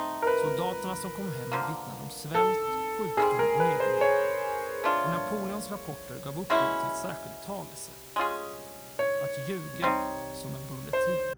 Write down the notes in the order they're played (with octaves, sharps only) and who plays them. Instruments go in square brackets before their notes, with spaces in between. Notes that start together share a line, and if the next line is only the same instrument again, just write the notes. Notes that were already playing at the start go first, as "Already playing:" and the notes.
Already playing: [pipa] A3 C4 D#4
[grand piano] A#4
B4
[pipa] D3 F3 A#3
[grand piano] A4
[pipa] D#3 G3 C4 [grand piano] G#4
[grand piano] A#4
B4
C5
C#5
[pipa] A3 D4 F4
B2 G#3 C#4 E4
G#3 C#4 F4 G#4
[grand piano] C#5
[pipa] G3 C4 D#4
[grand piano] C5